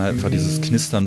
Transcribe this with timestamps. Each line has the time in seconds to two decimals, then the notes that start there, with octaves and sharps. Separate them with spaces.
0.10 B2
0.18 G2
0.25 C3
0.32 D#3